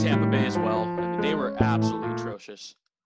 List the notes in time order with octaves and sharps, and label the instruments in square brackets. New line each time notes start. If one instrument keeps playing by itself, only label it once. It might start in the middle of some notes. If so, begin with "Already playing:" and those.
Already playing: [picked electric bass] A2 [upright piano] D#3
[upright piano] G3
G#2
F3
F3
F3
G#3
C#4
[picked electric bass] A2 [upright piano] E3
[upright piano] A3
A#2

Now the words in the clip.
Tampa Bay as well. I mean, they were absolutely atrocious.